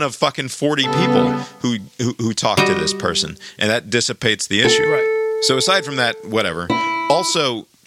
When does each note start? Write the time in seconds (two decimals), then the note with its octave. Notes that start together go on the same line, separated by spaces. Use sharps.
0.83 C#3 G3 B3 A4
2.57 G3 F#4 D#5 G5
4.65 A4
6.70 E4